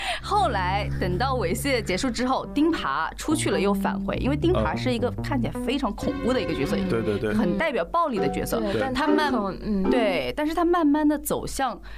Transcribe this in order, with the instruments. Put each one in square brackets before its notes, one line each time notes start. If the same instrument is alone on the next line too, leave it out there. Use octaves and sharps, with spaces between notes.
[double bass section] C#2
G3
[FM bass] A#2
G3
A#1
D2
C2
A#2
G2
A#2
B3
[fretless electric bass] B1 G2 C#4 [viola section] F#4 C5
[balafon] C5
F#3 G4 A#4 B4 F#5
E4
A#3 F#4 G4 D5
B3 C4 F4 G4 A#4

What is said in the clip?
后来等到猥亵结束之后，钉耙出去了又返回，因为钉耙嗯。是一个看起来非常恐怖的一个角色，对对对，很代表暴力的角色。对，但他他慢嗯，对，但是他慢慢的走向